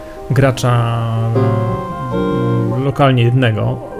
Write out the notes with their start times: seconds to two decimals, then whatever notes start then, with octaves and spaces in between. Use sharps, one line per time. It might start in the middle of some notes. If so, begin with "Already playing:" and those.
1.35 C3 F#3 C5
2.12 F#3 D4 F4 A#4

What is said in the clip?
gracza mm, lokalnie jednego,